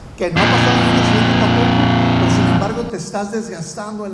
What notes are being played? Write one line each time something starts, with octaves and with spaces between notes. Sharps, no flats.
F2 A#2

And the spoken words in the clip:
que no ha pasado ni un accidente tampoco, pero sin embargo te estás desgastando en